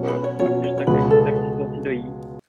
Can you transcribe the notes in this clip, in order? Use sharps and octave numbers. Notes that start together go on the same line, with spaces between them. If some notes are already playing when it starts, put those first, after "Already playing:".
Already playing: B2 F#3 C#4
B4
C#5
B2 F#3 C#4 C#5
C#5
C#5
C#2 B2 G#3 B3 F#4 B4
A4